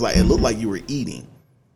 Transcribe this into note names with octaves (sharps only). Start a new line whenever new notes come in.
F#3
G#3
C4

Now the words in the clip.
like, it looked like you were eating,